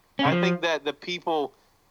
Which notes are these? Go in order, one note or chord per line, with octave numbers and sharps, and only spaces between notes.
C#4
C#3
F3